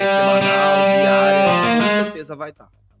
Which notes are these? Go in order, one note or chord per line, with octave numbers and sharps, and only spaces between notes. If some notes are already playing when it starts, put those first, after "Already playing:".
Already playing: G3
G3
F3
A#3
G#3